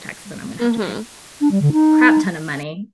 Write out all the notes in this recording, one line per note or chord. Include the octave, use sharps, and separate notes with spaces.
D4
G3
D3
D#4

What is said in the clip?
taxes, and I'm going to have to pay Mhm. a crap ton of money.